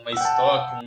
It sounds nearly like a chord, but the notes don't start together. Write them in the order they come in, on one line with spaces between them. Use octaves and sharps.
E6 F#5 G5 A5